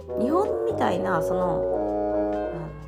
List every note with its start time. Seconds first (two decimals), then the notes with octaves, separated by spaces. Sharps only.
0.08 B2
0.29 C#3
0.41 B2
0.50 A#2
0.70 G#2
0.91 F#2
1.31 F#2
1.73 G#2
2.13 G#2
2.45 A#2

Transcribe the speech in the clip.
日本みたいなそのあの